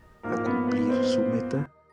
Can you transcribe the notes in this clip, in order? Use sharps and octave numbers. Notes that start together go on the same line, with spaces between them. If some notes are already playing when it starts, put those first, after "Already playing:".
G#2 F3 A#3 A#4
B3 B4
B3 B4
C4 C5